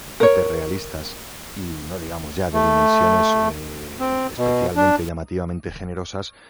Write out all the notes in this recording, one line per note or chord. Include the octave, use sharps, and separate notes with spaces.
A#4 C#5
A3
C4
B2
D4